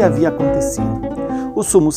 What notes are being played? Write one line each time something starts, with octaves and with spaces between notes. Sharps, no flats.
A2 B3
D4
E3 C#4
A2 C4
C#4
D4
E3 C#4
C4